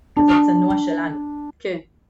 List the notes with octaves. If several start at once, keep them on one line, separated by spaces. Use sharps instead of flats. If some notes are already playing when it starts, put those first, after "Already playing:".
D4